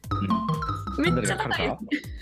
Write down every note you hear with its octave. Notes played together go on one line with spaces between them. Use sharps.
G2 D#6
A3 C6
D#3 C6
E6
G2 D#6
C2 D#6
E3 E6
C3 F#6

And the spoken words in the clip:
うんめっちゃ高いよ。